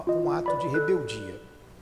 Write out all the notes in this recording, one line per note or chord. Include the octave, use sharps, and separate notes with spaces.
F4 D#5
B4 D5 B5
A4 F#6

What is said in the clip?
um ato de rebeldia.